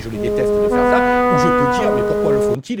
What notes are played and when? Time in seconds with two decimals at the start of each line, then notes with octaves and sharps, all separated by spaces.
0.15 G#3
0.70 B3
1.81 G#3